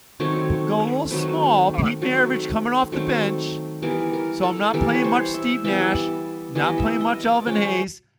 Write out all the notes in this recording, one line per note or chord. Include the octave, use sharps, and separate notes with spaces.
D#3 F#3 A3 C4 C#5
D#3 F#3 A3 C4 B4
D#3 F#3 A3 C4
D#3 F#3 A3 C4
E3 G3 B3 A#4
A#4
A4
E3 G3 B3 A#4
C#5
C5
E5
E3 G3 B3 E5
E3 G3 B3 D#5
E5
D#5
D5
F3 G#3 C#4 G5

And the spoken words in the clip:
Go a little small. Pete Maravich coming off the bench. So I'm not playing much Steve Nash, not playing much Elvin Hayes,